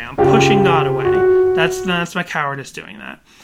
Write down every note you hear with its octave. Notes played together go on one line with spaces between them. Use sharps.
C#3 F4 G4
F#4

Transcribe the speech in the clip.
I'm pushing God away. That's that's my cowardice doing that.